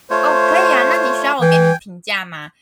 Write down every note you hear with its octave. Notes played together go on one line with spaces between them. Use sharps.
A3 F4 C5 C#5
E3 G5 G#5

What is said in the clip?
：“哦，可以啊。”那你需要我给你评价吗？